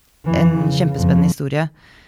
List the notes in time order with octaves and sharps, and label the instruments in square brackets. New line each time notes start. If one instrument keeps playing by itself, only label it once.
[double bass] F2 E3
C#3
F2